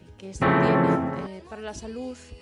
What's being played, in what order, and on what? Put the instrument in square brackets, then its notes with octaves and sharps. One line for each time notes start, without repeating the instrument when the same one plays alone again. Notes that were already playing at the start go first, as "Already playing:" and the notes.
[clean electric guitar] F2 C#3 E3 A3 C4